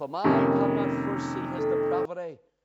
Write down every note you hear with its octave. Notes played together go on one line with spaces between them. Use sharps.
F2 C3 D#3 A#3 C#4
A4